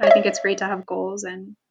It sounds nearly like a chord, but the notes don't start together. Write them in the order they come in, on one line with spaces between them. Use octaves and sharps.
C#5 D#5 E5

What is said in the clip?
I think it's great to have goals and